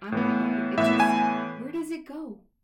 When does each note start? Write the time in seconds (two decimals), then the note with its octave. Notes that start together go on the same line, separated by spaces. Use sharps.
0.12 A2 E3 B3
0.78 A2 E3 B3 E5
1.00 G#5